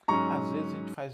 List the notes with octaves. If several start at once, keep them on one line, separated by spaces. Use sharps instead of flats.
G#2 F#3 C#4 A#5 C#6